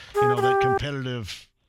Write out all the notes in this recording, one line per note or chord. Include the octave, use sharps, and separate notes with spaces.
G#4
G#4
G4